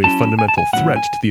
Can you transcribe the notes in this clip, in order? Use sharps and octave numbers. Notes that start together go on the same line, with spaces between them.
A2 F#3 C#4 E4 A5
G#5
A5
G#5
A2 F#3 C#4 E4 F#5
G#5